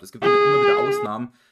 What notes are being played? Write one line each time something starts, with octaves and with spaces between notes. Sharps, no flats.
G#4